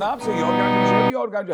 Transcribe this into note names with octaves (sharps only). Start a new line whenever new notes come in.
B2 G3 B3 D#4